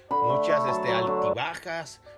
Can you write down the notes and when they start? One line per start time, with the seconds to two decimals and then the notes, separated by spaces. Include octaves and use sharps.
0.11 D3 B5
0.29 A3
0.49 A3
0.68 F#3 A5
0.87 F#3
1.07 D3